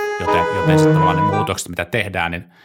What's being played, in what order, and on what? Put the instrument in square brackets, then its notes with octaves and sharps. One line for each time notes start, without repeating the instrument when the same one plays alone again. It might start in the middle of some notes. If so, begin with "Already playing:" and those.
Already playing: [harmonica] G#4
D#4 G#4 B4
[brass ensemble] D#3
[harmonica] G4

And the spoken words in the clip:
joten, joten sitten tavallaan ne muutokset, mitä tehdään, niin,